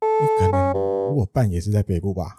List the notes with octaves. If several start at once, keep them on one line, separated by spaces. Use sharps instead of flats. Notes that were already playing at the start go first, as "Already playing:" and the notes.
A4
C#4
G2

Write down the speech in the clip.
你可能如果办也是在北部吧？